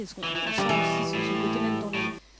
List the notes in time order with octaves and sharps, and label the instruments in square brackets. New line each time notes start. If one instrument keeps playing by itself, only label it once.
[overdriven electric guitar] E3
E3
A3
[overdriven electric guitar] D3 [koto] G3
[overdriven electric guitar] B2 [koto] E3
[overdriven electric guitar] A2
A2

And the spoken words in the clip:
Est-ce qu'on sent aussi ce, côté, même dans les,